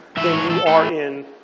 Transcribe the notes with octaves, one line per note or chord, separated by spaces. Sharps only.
G#2 E3 A3 E5
C#5
A4
E3 A3 A4